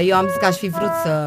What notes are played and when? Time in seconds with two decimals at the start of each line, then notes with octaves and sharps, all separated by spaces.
0.20 C#5
0.74 E4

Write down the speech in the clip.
Eu am zis că aș fi vrut să,